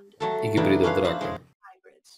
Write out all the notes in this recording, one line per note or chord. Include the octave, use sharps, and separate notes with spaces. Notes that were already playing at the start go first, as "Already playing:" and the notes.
F#3 A3 A4
C#3 E3 F#3 G3 D4 D#4
C#4 D4 F4 G#4 B4 F5
C5 E5 F5 B5
G#3 C4 G#4